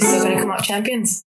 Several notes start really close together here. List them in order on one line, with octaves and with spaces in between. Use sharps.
G#3 A4 F#4 C4